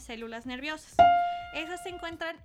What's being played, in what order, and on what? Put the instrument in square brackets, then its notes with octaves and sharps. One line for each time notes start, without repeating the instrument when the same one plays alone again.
[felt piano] F5